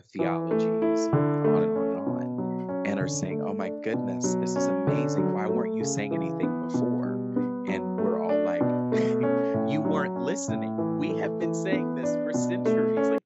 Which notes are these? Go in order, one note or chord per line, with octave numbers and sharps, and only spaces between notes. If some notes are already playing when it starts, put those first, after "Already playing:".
E3
A3
E4
D3
A3
C#4
B2
F#3
C#4
D3
A3
D4
B2
F#3
C#4
D3
F#3
A3
C#3
E3
B3
B2
G3
B3
F#3
A3
D4
B2
A3
C#4
A2
F#3
C#4
A2
E3
A3
E3
B3
D4
B2
A3
C#4